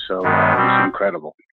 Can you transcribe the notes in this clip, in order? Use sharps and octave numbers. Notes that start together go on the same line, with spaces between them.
G2 D#3 G#3 B3
B2 G3 C4